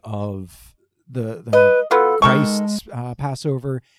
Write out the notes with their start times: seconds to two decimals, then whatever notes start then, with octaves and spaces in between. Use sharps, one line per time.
1.53 B4 D#5
1.91 F#3 B3 F4 A4
2.22 D#3 G#3 A4 C#6